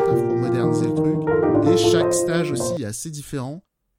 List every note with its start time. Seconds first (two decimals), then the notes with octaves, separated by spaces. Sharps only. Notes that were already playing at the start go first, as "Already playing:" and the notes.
Already playing: G4 A#4
0.11 A#2
0.28 F3
0.45 F3
0.63 D#3
0.80 D#3
0.97 D#3
1.15 D#3
1.27 A#4
1.31 F3 F4 A4
1.43 D#4 G4
1.49 A2
1.54 D4 F4
1.66 A2 F4 A4
1.83 F3 F4 A4
2.00 F3 C5 D#5
2.18 F3
2.35 F3
2.52 A#2
2.60 C5